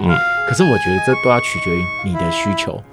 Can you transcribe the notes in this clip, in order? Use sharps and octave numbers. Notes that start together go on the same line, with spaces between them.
F5
G#5
C#6
E4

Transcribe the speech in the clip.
嗯，可是我觉得这都要取决于你的需求。